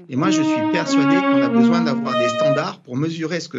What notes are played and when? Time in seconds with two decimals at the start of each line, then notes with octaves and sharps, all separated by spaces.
0.19 D#4
0.88 C#4
1.52 A#3
2.08 D#5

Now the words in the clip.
Et moi, je suis persuadé qu'on a besoin d'avoir des standards pour mesurer ce que